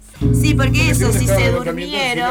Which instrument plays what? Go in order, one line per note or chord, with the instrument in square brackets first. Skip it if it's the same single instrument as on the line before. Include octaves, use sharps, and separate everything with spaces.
[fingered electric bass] A#1 E2 C#3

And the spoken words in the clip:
Sí, porque Porque eso, si se durmieron.